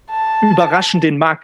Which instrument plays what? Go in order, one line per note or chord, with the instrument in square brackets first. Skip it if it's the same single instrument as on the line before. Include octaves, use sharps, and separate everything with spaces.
[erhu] A5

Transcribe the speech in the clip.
überraschen den Markt.